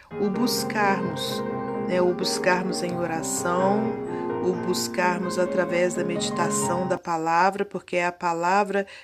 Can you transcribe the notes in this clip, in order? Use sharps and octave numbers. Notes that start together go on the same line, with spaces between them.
D#2 G#4
G4
C#3 G#3 C4 A#4
A#4
D#2 C5
C#3 G#3 C4 A#4
C5
A#4
C2 C5
A#4
C5
A#4
A#2 G#3 C4 C5
A#4
C5
C2 A#4
C5
A#4
A#2 G#3 C4
D#2 G#4
G4
D#3 A#3 C#4 A#4
G#4
D#2 G#4
D#3 A#3 C#4
C2
C3 G3 C#4
C2 G#4
A#4
C3 G3 C#4 C5
A#4
A#1 G#4
A#2 F3 C4
A#1 A#4
A#2 F3 C4
A#2
G#3 C#4
A#2 C5
G#3 C#4 C#5
D#2 C#5
C#3 G#3 C#4
D#2 D#5
C6
C#3 G#3 C#4
C6
C2 A#5